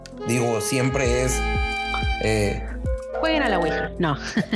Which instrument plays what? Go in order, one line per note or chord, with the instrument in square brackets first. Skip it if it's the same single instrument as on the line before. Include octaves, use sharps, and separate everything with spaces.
[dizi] G#4
[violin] G5
[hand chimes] C5
A#4 C5 E5 F#5 F6
A#3 D4 E5 A#6
F#4 A#4 B4 D#5 G5
A4 C#5 F#6 G#6 A6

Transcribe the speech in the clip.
digo, siempre es... Eh, Jueguen a la Ouija, no.